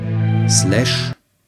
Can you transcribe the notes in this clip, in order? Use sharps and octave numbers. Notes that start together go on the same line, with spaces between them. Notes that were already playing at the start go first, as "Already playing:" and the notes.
Already playing: A2 E3
G5
E2 B2 E5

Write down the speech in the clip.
slash